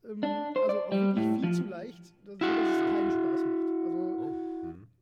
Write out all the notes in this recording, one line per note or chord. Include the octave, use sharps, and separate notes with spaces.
D4
C5
D5
G3
A2
F3
E4 F#4